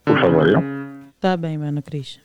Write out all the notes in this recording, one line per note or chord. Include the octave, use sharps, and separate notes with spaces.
D3
C3
C#3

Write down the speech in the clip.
por favor. Yeah? Tá bem, Mano Cris.